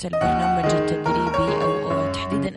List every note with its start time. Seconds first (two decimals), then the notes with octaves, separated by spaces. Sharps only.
0.13 D#5
0.21 D#2 F#5
0.42 F#5
0.63 D#3 G#3 D#5
1.06 D#2 A#4
1.27 A#4
1.34 C#5
1.47 D#3 G#3
1.61 C#5
1.90 F#2
2.32 C#3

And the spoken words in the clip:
البرنامج التدريبي أو تحديدا